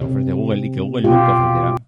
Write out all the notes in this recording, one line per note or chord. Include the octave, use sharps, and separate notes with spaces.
C3
B2 F4 G4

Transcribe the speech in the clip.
ofrece Google y que Google nunca ofrecerá,